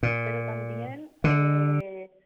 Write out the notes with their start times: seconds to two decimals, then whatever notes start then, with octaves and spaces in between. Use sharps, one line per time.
0.03 A#2
1.24 D3